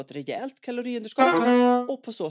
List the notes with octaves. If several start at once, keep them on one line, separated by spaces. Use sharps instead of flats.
C4
F4
E3
A#3
B3